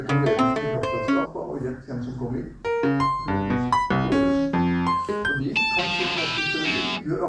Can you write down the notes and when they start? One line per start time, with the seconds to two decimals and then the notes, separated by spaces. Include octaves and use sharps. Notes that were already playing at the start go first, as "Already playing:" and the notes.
0.09 C#3
0.26 A3
0.39 C4
0.56 A3
0.83 C5
1.08 C#4
2.65 A#4
2.83 C#3
3.00 C6
3.28 G2
3.50 B2
3.72 B5
3.90 C2
4.12 C#4
4.53 F2
4.87 C6
5.09 G#3
5.25 G6
5.57 A5
5.79 F3
6.00 D3 F3
6.17 E4 G5
6.37 G4
6.65 F#2